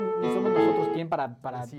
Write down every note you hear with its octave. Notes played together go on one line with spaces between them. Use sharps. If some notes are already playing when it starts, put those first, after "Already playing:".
Already playing: A4
B2
A4
A2 G#4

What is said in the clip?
Ni somos nosotros quien para, para Decir.